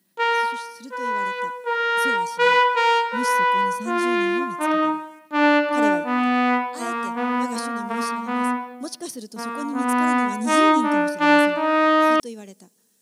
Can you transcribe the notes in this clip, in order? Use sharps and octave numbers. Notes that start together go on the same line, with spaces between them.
A#4
B4
A#4
B4
A#4
B4
F4
D#4
D4
D4
B3
A#3
B3
A#3
A#3
B3
A#3
B3
D#4
D4
D4
D#4